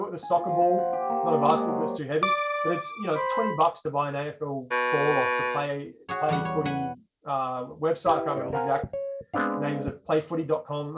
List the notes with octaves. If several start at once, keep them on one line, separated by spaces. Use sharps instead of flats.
G#5
F4
F3
C5
F#5
G4
A#3
D5
G#3
F#3
D5 D6
C5 B5
B2
F#4 G#4 C#5
E2 G3 F#5
C#5
B4 F#5 G#5
E4 G4 B4
A#4 C5 F5 F#5 G#5 A#5
C#5
G#3 B3 C4 D4 F5